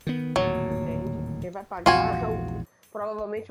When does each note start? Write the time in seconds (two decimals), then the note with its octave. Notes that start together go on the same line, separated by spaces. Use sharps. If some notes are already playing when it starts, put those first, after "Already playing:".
0.07 D#3 B3
0.36 D1 D#2 A#2 F#3
1.86 A#1 E2 G#2 F4 F#4 G#5